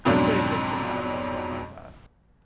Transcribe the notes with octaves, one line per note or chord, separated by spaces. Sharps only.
F2 G#2 B2 F#3 D4